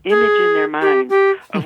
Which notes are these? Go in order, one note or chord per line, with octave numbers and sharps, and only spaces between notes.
G#4
G4
G4